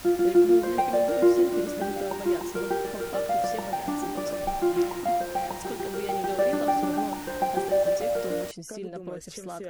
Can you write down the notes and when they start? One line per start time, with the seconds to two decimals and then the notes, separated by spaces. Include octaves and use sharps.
0.04 F4
0.19 F4
0.35 F4
0.49 F4
0.63 C5
0.78 G5
0.93 D5
1.08 A#4
1.22 F4
1.37 F4
1.52 D4
1.67 D4
1.81 G4
1.96 F5
2.11 A#5
2.25 F4
2.41 A#5
2.55 A#4
2.70 G4
2.85 D5
3.00 A#4
3.14 D5
3.29 F5
3.44 D5
3.58 A#5
3.73 G5
3.88 D4
4.02 G4
4.17 D5
4.32 D5
4.47 G5
4.62 F4
4.76 F4
4.91 A#5
5.05 F5
5.20 C5
5.35 G5
5.50 A#5
5.65 G4
5.80 G4
5.94 A#4
6.09 G5
6.24 G4
6.39 D5
6.53 D4
6.68 G5
6.83 D4
6.97 G5
7.13 A#5
7.27 C5
7.42 G5
7.57 G4
7.71 D5
7.86 D5
8.00 F5
8.15 A#4
8.30 D4